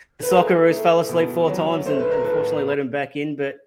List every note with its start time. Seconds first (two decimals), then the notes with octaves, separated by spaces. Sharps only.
0.23 B4
0.31 A3 G#4 A#4
0.70 A3
1.09 B2
1.48 F#3
1.86 A3 C5
1.99 B4
2.11 A#4
2.24 A2 A4 B4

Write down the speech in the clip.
Socceroos fell asleep four times and unfortunately let him back in, but